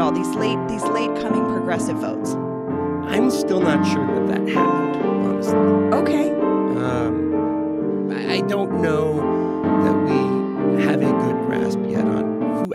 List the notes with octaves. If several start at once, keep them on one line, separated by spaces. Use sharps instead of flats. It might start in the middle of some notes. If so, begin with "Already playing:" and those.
Already playing: F3 C4 D#4 G4
C3 F3 C4 G4
A3 D4 F4 C5
A#2 A3 C4 F4
A2 A3 C4 D#4
C3 F3 A3 C4
F2 D3 F3
D#3 A3 D4 G4
G2 F3 C4 D#4
D#3 G3 A#3 D#4
D3 F3 C4 F4 C5
G3 A#3 D4 G4
G2 F3 A3 D4 A4
D#3 A#3 D4 G4 D5
G3 C4 D#4 A4 C5
F2 D#3 A#3 D#4
D#3 A3 D#4 A4 D5
D3 G3 A#3
C3 G3 A#3 F4
F2 D#3 A3
F3 A3 C4 D#4 G4
G2 F3 A3 C4 D#4
G3 C4 G4
C3 D#3 G3 A#3 D4
A#2 F3 A3 C4 G4
A#2 G3 A#3
A2 A3 D#4 G4
A#2 A3 D4 A4 D5